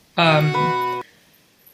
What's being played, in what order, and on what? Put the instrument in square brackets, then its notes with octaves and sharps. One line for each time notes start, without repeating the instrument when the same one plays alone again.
[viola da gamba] B2 F#4
[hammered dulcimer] B4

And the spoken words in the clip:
um,